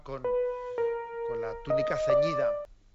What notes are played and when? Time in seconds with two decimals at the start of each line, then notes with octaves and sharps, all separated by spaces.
0.24 B4
0.78 A#4
1.70 D#5
2.10 D5